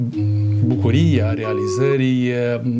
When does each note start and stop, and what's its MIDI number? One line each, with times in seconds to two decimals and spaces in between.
0.15 0.65 44
0.74 1.31 43
1.45 1.91 66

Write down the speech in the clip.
bucuria realizării uh,